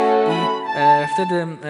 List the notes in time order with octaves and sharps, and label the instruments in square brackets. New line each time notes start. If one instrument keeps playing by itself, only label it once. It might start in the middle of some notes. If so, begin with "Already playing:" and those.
Already playing: [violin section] A3 C#4 F#4 A4
B5
A5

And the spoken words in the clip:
I e, wtedy